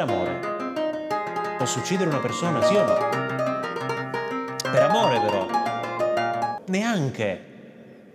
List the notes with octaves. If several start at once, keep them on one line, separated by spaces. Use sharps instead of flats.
D#4 F4
C3
G#3
C4
D#4
D#4
G#3 G#4
F3
G#4
G#3
F3 G#4
F3
G#3
A#3 C5
A#3
A#2
A#3 D#5
D#5
A#3
D#5
A#2 G#4
C3 A#4
C3
D#5
C4
F3 A#4
A#4
C3
A#4
C3
G#3 A#4
C4
C3
C3 C5
G#3 D#5
G#5
C3 A#5
F4 G#5
A#5
F4
A#5
A#3 G#5
A#2 F5
F4 C5
F4 D#5
A#2 F5
A#2
G#5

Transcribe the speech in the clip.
amore Posso uccidere una persona, sì o no? Per amore però. Neanche.